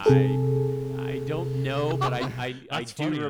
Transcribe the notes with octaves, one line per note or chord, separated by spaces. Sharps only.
C3 G#4 A4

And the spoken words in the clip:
I I don't know, but I I, I That's funny, do though.